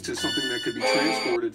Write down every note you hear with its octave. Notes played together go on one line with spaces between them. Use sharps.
F#6 A6
A3 C4 G#4 C5 C#7 D7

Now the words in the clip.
to something that could be transported